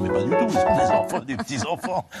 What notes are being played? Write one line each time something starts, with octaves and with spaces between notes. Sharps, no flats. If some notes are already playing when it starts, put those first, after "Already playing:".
Already playing: A2 F#3 C#4
B4
A4 C#5
C#5 F#5
E5 A5
C#5 F#5
E5 A5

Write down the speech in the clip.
Mais pas du tout, ils sont des enfants, des petits-enfants.